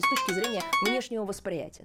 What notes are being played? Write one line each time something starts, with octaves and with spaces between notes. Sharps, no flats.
C#6
C5
F#5
C#5
E4
C#6
F#4